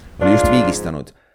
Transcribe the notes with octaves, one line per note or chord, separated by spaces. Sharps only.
G#2 F3 D4 F4